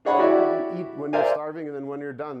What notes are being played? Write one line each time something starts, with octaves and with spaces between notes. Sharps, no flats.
D4 G#4 C#5 F#5 B5
E4 F#4 G4 D5 E5
A#4 C5 D5 E5 F5 G#5